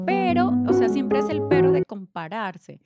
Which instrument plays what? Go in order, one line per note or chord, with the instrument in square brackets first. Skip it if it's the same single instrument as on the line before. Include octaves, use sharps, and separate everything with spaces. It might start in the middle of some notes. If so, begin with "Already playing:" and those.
Already playing: [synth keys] F#3
B3
G#2
B3
[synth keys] C#4 [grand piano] F#4
[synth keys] G#3
[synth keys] C#4 [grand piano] G#4
[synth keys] G#2
[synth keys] E3 [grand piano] F#4